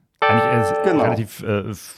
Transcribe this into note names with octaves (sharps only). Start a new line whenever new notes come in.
A4 D5 G5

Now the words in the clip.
Eigentlich erst genau. relativ äh,